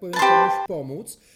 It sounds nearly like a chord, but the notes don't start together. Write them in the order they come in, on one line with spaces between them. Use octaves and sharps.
B4 A5 C5 G4